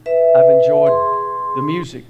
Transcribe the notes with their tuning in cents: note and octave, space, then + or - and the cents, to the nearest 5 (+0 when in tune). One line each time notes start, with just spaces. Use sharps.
B4 +5 E5 +0
G#4 -15 C6 +0